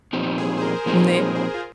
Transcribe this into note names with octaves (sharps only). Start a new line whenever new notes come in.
A#2 F3 C4 D#4 G4
G#4
C5
A#4
A#2 F3 C4 D#4 G4 A#4
C5
G#4
F4